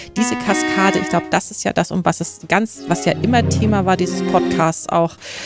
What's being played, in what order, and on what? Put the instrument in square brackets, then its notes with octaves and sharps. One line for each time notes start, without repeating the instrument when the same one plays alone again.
[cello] B3
D#4 F#4
[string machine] C#4 F#4 G#4 E5 F#5
F#2 C3 D#3
F#3 C4 F4 G4 C5 A#6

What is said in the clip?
diese Kaskade, ich glaube, das ist ja das, um was es ganz, was ja immer Thema war dieses Podcasts auch.